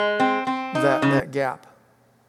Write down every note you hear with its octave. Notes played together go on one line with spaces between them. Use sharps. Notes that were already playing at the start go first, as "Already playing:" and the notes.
Already playing: G#3
C4
C4
D#4
C#3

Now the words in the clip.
that, that gap.